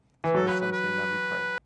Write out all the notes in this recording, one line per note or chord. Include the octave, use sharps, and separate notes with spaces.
E3
F#3 A4
B4
B4
B4